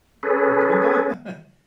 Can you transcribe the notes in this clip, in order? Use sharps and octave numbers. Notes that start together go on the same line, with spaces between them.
C#4 G#4 A4 B4